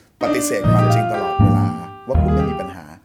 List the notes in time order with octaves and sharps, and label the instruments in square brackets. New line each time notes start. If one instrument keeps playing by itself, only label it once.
[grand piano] D#4
D4
[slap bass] A#2 F3 G#3 [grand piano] D#4
[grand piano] G4
F4
G4
[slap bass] G#2 F3 A#3 D4
[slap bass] D#2 D#3 G3 [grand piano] F4
[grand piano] G#4
G4